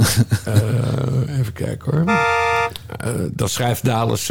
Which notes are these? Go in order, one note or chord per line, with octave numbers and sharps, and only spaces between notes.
A#4 F5 A5 D6 D#6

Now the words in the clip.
Eh, even kijken hoor. Eh, dan schrijft Dales...